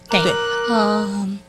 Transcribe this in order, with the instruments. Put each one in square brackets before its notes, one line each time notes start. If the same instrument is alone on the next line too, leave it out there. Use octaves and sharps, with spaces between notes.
[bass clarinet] A#4 [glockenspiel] A#5 [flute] D6 [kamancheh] F#6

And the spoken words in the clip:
对，嗯。